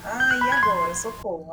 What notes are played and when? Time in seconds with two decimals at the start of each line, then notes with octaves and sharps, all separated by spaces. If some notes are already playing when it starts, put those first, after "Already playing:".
0.20 G6
0.31 F#6
0.41 B5
0.52 G#6
0.63 C6